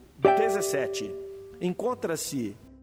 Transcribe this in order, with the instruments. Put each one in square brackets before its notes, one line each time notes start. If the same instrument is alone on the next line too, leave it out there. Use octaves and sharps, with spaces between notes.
[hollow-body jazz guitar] G4 D5 E5 G5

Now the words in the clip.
17. Encontra-se,